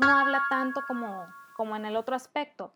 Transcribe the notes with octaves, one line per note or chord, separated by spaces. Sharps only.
C#6 F6 G#6